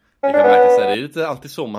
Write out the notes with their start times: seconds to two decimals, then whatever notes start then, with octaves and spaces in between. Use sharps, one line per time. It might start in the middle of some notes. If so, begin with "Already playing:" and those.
0.23 C#4
0.34 D4
0.44 B3